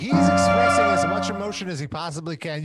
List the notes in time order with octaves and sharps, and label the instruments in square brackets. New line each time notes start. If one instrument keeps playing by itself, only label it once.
[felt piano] F#2 [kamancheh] D5 F5